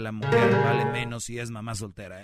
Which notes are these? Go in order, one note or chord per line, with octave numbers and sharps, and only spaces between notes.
C#3
A#3
G3
C#3